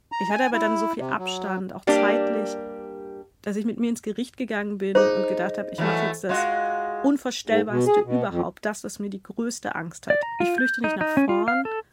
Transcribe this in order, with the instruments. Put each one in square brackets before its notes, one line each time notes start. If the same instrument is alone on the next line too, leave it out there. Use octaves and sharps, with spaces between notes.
[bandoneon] A#5
G#5
E4
C3
F#3
[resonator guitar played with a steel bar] G3 A#3 D4 G4
[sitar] D#4 [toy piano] G#4 C5
[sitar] E3 F#3 A3
G#3 F4 F#4
[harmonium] G#2
B2
G#4
B2
F2
[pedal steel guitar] D5
A#5
F4
G6
D#4
D#4
C#4
F4
F5
A4